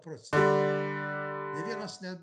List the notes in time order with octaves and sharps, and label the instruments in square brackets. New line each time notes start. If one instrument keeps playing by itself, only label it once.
[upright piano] D3 G3